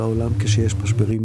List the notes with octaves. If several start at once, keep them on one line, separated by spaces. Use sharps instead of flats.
E2
G2
G#2
G2
E2
G2
G#2
A#2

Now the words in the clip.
העולם כשיש משברים